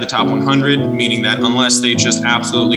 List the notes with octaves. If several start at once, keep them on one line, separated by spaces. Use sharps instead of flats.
C#3 F#3 A3
B2 B3 E4
B2 B3 F#4
A2 E3 B3 E4
B2 B3 E4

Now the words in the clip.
the top 100, meaning that unless they just absolutely